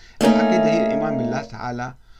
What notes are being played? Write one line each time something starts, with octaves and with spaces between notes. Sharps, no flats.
A3 A#3 C#4 D#4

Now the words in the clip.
العقيدة هي الإيمان بالله تعالى